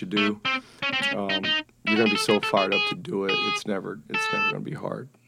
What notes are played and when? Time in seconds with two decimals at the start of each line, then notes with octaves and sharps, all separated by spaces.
0.17 A3
0.45 C4
0.83 C#4
0.93 C4
1.02 C#4
1.30 D#4
1.45 D#4
1.87 E4
1.96 F#4
2.06 G#4
2.15 A4
2.29 G#4
2.43 A4
2.57 G#4
2.72 G#4
3.29 G#4
4.14 A4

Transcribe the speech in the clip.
you do, um, you're going to be so fired up to do it. It's never it's never going to be hard